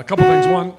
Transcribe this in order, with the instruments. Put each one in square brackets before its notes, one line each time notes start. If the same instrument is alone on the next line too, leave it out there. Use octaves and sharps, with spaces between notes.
[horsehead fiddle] F#4